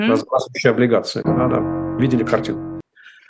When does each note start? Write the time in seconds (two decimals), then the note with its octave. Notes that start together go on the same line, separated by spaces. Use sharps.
1.24 F#1 F2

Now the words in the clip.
разбрасывающие облигации. Да, да. Видели картину?